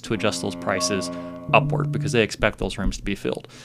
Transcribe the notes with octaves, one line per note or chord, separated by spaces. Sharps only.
F2
D#5 C#6
D3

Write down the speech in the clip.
to adjust those prices upward because they expect those rooms to be filled.